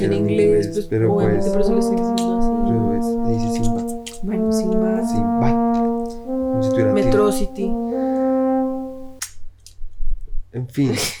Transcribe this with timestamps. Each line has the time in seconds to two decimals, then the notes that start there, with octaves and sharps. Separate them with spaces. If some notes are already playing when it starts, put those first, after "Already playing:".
Already playing: E3
1.01 F3
1.34 G3
1.67 A#3
4.30 A3
4.63 A3
4.96 A#3
6.27 C4
7.59 A#3
7.92 C4